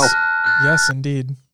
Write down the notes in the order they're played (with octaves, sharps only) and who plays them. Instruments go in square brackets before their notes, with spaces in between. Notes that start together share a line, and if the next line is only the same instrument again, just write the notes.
[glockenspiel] A5 F6 F#6 A#6
F6 F#6 A6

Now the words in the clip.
Wow. Yes, indeed.